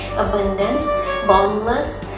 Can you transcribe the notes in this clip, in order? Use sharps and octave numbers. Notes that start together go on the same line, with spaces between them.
D5
D5
D5
D5
C#5
C#5